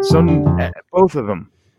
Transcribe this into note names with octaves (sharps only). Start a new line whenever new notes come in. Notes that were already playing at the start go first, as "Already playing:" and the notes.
Already playing: G4
F2
D3
F2